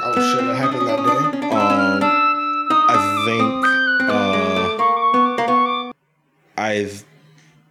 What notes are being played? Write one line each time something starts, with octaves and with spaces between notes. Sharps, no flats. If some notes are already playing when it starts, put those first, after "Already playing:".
Already playing: E6
B3
C4
C#4 D#6
D4
C#4
D4
C#4
D4
C#4
D4
C#4
D4
C#4
D4 E6
C#4
F6
D4 E6
E6
E6
D#4 D#6
D#6
D4 E6
D6
D6
C4 D#6
G6
F#6
C4
B3 D6
G#3
A3
A#3 C#6
D6
C#6
B3
D6
A#3
B3 C#6
D6